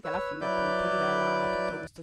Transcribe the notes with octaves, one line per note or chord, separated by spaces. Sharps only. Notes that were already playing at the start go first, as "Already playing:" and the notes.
B4 C#5 E6
F#3 E4 B4 D5 D6 G6